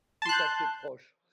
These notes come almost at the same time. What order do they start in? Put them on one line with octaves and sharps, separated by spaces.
A5 C6 F#6 G6